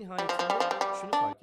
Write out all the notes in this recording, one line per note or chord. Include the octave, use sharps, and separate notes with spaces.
G3
F3
F3
G3
F3
G3
G3
D4